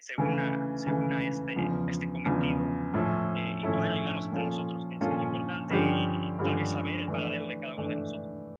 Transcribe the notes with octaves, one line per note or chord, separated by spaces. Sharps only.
C#3 E3 A3
C#3 E3 A3
E2 C#3 F3
E2 C#3 F3
A2 F3 C#4 E4 A4
A2 F3 C#4 E4 A4
A#2 F3 C#4 F4 A4
A#2 F3 C#4 F4 A4
G2 D3 F3 C#4 G4
G2 D3 F3 C#4 G4
E3 A3 D4
E3 A3 D4